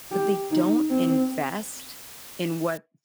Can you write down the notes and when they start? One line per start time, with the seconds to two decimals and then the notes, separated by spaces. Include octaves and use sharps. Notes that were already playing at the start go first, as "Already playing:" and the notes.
0.11 G4
0.51 D#4
0.90 C4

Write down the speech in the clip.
but they don't invest in what